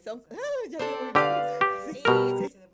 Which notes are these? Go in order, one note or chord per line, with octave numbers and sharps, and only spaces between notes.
C4 D4 A4
D3 G4 B4 D5 F5
G4
B2 G3 A#4 A#5